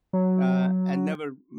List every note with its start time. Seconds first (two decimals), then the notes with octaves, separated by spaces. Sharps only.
0.13 F#3